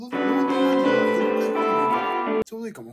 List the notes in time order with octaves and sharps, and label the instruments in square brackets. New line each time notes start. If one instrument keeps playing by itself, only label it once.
[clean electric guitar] C#3 F#3 B3 D4 [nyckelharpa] B4
[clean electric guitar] C#3 F#3 B3 D4 [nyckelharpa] C5
[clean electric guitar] A3 D4 G4 C5 [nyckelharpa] B4
[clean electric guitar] A3 D4 G4 C5
[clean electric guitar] B3 E4 G4 [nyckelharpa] A4
[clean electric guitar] B3 E4 G4 [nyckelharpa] F4
[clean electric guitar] A3 D4